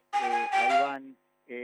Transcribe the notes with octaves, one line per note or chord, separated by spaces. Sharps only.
G#5
G5
G#5
G5
F5